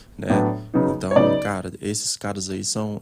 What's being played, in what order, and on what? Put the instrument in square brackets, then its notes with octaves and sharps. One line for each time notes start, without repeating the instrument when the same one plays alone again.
[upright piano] A2 F#3 B3 D4
C#3 F#3 B3 D#4
C#5
C#3 F#3 B3 D#4 D5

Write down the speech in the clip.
né? Então, cara, esses caras aí são.